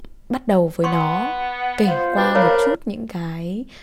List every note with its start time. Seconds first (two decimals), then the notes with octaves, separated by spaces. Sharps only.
0.84 B3 C6 C#6
1.87 F4 C5
2.17 B2 D4
2.35 A#4 C5 C#5 F5 B5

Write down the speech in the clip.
bắt đầu với nó kể qua một chút những cái